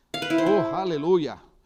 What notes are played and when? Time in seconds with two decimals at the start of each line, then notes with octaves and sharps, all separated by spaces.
0.14 F5
0.22 B4
0.30 E4
0.38 C5
0.46 E4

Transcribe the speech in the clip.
Oh, aleluya.